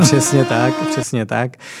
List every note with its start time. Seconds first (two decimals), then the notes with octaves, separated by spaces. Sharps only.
0.01 D#4
0.26 F4
0.49 D#4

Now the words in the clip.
Přesně tak, přesně tak.